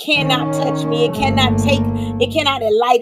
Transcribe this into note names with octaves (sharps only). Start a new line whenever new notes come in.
D#3 C#4
G1 A3 A#3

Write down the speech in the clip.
cannot touch me. It cannot take it cannot alight